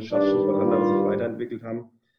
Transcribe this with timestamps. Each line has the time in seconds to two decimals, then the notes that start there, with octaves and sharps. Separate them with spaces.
0.11 G2 D#3 G3 D4
0.65 F4